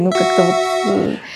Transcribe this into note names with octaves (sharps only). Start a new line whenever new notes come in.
F#4 E5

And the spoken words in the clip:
Ну, как-то вот э,